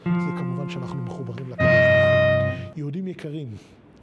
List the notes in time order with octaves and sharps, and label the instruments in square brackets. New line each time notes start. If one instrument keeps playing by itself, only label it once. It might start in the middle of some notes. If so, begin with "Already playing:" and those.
[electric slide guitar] F3
[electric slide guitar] G2 C3 F3 [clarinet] D#5